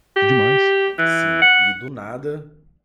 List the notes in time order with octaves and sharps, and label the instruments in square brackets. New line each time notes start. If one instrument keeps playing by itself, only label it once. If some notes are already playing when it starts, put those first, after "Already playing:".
[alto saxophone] G4
E3
F#5